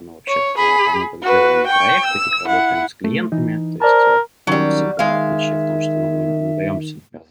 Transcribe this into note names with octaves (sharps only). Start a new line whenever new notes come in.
C#5
G#4 B5
F#4 B4
G5 C#6
E6
E4 F#5
A3
E3 D#4
A#4 C5 D5 A5
D#3 F#3 G3 C#4
D#3 G#3 E5 F5